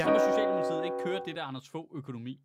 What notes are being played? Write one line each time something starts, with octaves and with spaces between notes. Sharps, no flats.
C#4 D#4 F#4 B4 D#5 G5